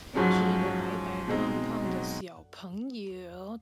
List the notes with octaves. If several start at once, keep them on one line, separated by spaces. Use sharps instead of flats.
G#2 F3 F#3 G#3 C#4
B2 G#3 C4 D#4
F#3